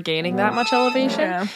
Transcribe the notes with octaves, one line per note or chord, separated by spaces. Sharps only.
A#2 G3 B3
A4 D#6 E6
F3 G3 A3 A#3 C#4 D4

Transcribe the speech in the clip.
gaining that much elevation. Yeah.